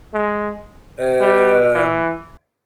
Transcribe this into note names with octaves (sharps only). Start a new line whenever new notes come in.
G#3
G3
E3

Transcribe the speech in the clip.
É,